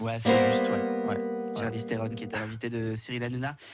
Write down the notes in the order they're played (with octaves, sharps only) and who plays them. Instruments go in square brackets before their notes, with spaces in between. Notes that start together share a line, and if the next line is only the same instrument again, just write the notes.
[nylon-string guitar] G3 A#3 B3 A#4 C5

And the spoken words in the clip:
ouais, assez juste, ouais, ouais. Charlie Theron, qui était l'invité de Cyril Hanouna